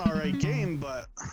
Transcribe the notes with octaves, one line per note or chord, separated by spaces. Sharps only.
G#3
G3
F#3
C#4
D3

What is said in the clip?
all right game, but